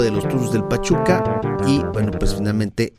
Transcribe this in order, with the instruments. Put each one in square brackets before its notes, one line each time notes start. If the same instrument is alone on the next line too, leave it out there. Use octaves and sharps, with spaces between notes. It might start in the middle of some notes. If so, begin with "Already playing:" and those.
Already playing: [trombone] G3
[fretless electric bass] D#3
D3 F3
[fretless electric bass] C3 D#3 [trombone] A3
[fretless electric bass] A2 C3
G2 A#2
[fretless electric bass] A#2 D3 [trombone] G3
[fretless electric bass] G2
F2
[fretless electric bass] A2 [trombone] D#3
[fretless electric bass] G2
F2
G2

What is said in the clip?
de los Tuzos del Pachuca y bueno, pues finalmente